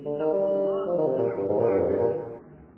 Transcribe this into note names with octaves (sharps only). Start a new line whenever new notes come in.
D3
D#3
G3
F3
D#3
C3
A#2
G2
G#2
A#2
G2
F2
G2
A#2